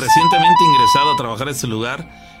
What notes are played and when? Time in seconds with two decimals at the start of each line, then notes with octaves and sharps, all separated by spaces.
0.08 A5
0.20 B5
0.32 G5
0.44 A5
0.56 B5